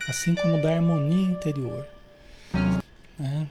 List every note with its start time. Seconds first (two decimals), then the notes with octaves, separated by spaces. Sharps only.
0.01 F#6 A#6 D7
0.37 D5
2.54 D#2 C3 F#3 C#4 F6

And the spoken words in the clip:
Assim como da harmonia interior. Né?